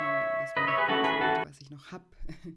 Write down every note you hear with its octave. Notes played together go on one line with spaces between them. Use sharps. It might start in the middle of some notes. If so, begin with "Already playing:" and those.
Already playing: C#5 E5
B4 D#5
C#5 E5
G#4 B4
E3 A3 C#4 F#4 A4
G#4 B4
F#4 A4